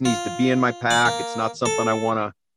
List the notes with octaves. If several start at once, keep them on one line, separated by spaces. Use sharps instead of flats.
F4
D5
A#3
A4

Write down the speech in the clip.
needs to be in my pack. It's not something I want to